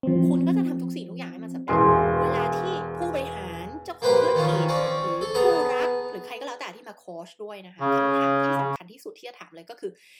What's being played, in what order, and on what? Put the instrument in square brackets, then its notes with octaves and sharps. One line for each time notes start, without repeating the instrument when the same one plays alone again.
[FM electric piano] F3 C4
[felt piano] E1 E2 C6
[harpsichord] A#3 G4 B4 C5 G5
D#3 C#4 F4
C4 C#4 C#5 D5
A4
B3 G#4 A5 A#5
[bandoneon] C#3